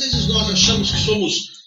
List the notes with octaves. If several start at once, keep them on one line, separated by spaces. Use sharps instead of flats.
D2 F#3
F#3
G1 C2 F2
G1 F#2 A#2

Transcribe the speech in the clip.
vezes nós achamos que somos